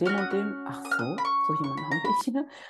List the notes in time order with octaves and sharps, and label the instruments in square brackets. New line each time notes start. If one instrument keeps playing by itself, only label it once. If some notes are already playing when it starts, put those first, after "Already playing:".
[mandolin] C#4 F#4 F6
D#6
F6
D#6
F6
D#6
B5
C#6
C#6
B5
A#5
B5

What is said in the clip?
dem und dem. Ach so, so jemanden haben wir hier.